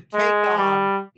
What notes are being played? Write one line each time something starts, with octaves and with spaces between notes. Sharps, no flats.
G#3
G3